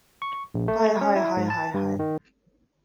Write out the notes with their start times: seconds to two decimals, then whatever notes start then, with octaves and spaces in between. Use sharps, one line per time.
0.22 C#6
0.54 A#1
0.68 A3
1.01 C#4
1.16 E4
1.37 G#2
1.50 A5
1.74 G2
1.99 D#3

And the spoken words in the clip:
はいはいはいはいはい。